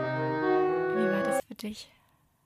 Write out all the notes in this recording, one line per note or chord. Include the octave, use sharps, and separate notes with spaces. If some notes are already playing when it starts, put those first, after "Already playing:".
Already playing: C3 D#4
D#3
F#4
E3
C#5
C4